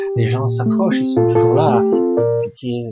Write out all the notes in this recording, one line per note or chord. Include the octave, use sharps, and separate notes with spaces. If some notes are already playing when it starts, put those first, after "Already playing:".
Already playing: G4
A#2
A#2
A3
C4
A#2 F4 A4
F4 A4
A#2
G4
A3
G4
C4 F4 A4
A#2 A#4 D5